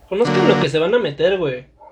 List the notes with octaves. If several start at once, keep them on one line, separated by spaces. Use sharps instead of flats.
D3 F#3 A#3